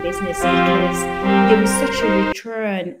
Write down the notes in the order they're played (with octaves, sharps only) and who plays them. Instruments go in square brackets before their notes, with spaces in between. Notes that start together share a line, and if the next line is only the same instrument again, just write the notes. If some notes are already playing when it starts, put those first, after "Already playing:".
Already playing: [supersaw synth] G4
[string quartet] F3 C4 F4 [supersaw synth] G4
[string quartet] G3 C4 G4 [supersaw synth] A#4
[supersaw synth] C5
[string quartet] D#4 [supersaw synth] C5